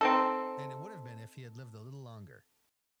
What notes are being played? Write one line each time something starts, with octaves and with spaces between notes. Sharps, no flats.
C4 D#4 A4